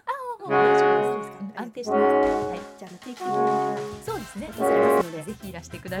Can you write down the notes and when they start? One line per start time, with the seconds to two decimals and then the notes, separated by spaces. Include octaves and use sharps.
0.48 C#3 G#3 F#4
1.85 G#2 G#3 C#4 F#4
3.21 C#3 G#3 F#4
4.58 A#2 G#3 C#4 F#4